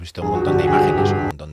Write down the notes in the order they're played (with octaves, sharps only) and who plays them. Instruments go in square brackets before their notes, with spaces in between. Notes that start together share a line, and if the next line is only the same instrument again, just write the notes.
[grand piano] G2 G#4
F#4
D3 G4
F#4
G#4
G2 G4
G2 G4